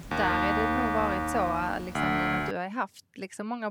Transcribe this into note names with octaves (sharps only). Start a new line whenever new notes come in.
D#2
D2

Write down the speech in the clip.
att där är det nog varit så, liksom, Nina, att du har haft liksom, många